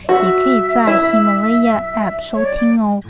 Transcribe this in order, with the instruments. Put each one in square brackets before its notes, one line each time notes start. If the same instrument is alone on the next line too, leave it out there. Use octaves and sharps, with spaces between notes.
[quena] D5
[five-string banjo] F#4 [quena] E5
[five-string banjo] E4
[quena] C#5
D5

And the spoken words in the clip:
也可以在 Himalaya App 收听哦。